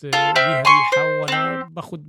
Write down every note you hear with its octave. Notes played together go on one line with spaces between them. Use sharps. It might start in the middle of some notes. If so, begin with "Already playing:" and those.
F4 A4
C4 E5 G5 F6
G#5 C6 C#6
C5
C4 G4